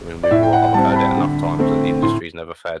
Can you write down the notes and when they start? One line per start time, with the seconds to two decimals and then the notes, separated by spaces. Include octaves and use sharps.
0.23 D5
0.31 A2 E5
0.43 G5
0.53 F#5
0.74 G3 C4 A5
0.90 A5
0.95 B5
1.17 D3
1.59 A3 C4
2.02 A2 C6